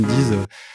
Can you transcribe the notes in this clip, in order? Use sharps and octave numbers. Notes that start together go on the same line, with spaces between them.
F2 C#3 F3